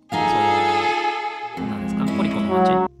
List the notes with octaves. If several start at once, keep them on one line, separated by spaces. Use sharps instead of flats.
D#4 F4 G#4 A4 F5
F2 G#3
C#4 E4
F#3